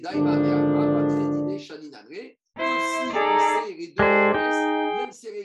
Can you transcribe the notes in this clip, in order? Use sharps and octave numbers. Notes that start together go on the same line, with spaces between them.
G#1 D3 F3 D4
E4 C5
D#4 G#4 A4 D5 A#5
G#3 G4 A4 C5 D5
D#4 G#4 G5